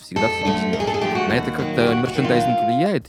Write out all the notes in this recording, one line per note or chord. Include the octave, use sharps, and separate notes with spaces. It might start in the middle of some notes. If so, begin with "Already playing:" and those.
F2 A4
D3 F3 A3
F2 A#4
G#4
A4
G#4
D3 F3 A3 G4
F#4
D#2 F#4
D#3 F#3 A#3
G4
D#2 F#4
F#4
D#3 F#3 A#3
F4
C3